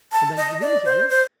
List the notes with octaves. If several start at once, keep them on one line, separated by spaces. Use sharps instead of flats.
A5
D#5
D5
C5
C5